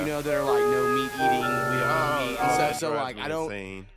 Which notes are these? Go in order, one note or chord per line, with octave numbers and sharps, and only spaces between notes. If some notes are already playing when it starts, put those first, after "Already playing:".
D5
G#4
D#3 F4 G4 G5
C#2 C3 D5 A5 E6 F6
F2 D3 D4 G#4 A#4 F#5